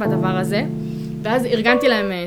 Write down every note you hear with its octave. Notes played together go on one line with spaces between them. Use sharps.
C3 D#3 F#3 A3 F4
B4 D5 C#6